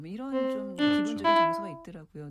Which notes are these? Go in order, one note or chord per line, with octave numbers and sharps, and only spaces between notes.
C4
D4
E4